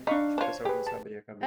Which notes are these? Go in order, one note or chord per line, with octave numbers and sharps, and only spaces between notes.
D4 D#4 F5 B5 C#6
D4 F4 C5 C#5
G4 G#4 B4
A5